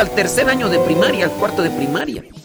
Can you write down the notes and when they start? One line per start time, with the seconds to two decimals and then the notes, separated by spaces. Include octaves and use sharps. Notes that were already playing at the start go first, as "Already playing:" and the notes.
Already playing: B2
0.12 E2
0.38 E2 C5
0.63 F#3 B4
0.73 C5
0.85 G3 B4
0.95 C5
1.06 B4
1.13 D4
1.38 D#3 A#4
1.65 B3